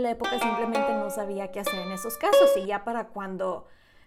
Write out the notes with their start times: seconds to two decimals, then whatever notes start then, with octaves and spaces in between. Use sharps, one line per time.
0.24 G4
0.41 A#3
0.75 C#4
1.66 D5
2.33 C#5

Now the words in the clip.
la época simplemente no sabía qué hacer en esos casos y ya para cuando